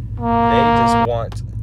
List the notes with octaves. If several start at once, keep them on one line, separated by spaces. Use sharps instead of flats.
A#3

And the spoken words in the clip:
They just want